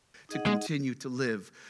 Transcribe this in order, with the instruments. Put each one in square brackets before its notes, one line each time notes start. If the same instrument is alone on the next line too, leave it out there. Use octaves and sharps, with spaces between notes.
[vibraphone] D#4 G#4 D#5 F#5
[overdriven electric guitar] G#3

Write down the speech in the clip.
to continue to live